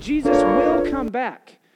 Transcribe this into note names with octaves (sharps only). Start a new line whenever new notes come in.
A#3 D4 F4 A4 B4 C#5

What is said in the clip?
Jesus will come back.